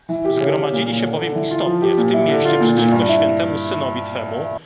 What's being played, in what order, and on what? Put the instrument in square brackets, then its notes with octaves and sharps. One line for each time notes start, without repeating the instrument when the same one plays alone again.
[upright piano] E3
G4
C#3
C#3
A#2
A#2
D3
D3
E3
F4
F3
G4
A#2
E4
D3
F4
A#2
A#2
G2
E4